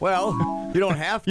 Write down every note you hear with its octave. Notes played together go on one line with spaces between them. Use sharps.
G3 C#4 E4 A#5
C#6
B5
G#5
E5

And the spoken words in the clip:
Well, you don't have to.